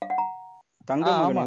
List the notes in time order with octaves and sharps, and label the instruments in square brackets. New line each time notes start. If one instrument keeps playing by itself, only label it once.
[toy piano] F5
F#5
A#5